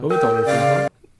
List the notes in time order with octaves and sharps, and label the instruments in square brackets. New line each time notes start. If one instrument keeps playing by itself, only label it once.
[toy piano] A#4 [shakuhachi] G5
[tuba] C#3 [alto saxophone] D5 [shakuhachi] F5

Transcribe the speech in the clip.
Vad betalar du för den för?